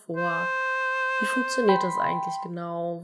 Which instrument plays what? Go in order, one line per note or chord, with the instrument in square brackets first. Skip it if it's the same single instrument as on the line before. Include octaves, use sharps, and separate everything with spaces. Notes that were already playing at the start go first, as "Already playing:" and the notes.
[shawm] C5
[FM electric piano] G5 B5 C6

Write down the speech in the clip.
vor? Wie funktioniert das eigentlich genau?